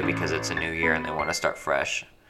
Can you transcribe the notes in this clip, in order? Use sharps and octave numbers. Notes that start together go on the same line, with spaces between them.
A1
A6
B3
C7